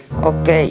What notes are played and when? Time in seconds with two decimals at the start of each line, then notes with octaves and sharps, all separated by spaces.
0.10 D#2